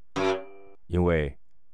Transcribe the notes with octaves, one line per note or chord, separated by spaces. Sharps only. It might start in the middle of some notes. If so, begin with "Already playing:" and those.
F#2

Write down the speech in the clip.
因为